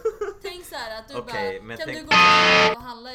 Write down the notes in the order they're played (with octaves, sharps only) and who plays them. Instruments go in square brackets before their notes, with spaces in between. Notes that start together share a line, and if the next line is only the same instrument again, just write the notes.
[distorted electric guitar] A4 D#5